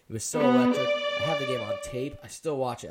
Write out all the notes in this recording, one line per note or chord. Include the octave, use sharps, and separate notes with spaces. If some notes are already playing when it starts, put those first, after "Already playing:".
B3
D5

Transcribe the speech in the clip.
It was so electric. I have the game on tape. I still watch it.